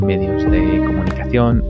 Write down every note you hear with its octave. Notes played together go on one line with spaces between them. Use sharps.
D#4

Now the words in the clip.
medios de comunicación